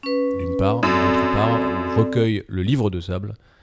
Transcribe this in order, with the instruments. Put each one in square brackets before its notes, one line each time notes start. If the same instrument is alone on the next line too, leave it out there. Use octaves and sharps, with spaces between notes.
[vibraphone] C#4 B4
[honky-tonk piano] F#2 [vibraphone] C4 A4 D5